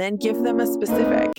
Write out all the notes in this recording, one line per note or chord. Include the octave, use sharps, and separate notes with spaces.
A#3 C#4 F4
A3 A#3 C4 D#4 B4 D#5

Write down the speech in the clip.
then give them a specific.